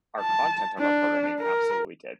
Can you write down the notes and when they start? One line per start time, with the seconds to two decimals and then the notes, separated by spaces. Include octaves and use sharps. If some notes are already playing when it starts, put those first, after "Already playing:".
0.21 A5
0.79 D4
1.40 A#4